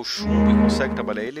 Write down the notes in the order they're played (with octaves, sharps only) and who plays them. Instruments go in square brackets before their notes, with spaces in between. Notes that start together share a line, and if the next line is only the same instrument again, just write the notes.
[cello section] D#2 G#3